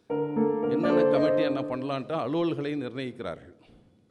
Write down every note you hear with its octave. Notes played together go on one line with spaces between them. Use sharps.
D3 A#4
A#3 A4
D3 A#4
D5
D3 A4 C5
D3 C5 D#5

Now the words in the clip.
என்னென்ன கமிட்டி என்ன பண்ணலான்ட்டு அலுவல்களை நிர்ணயிக்கிறார்கள்.